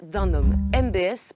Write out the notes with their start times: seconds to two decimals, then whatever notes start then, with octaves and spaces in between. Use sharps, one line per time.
0.16 B1 E2
0.42 D2 G3
0.70 C2 F#2